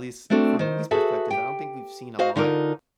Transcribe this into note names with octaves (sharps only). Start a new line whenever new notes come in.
A3 C4 D4 F#4 A4
D#3 C5
F#4 G#4 A4 B4 E5
G4 G5
F#4 C5 D#5 F5
D3 D#4 F4 A#4